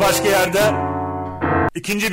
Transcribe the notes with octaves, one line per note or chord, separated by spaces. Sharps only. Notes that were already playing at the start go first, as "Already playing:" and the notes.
Already playing: E2 C3 F#3 C4 E4
F#2 D3 F#3
F#1 E2 D3 A3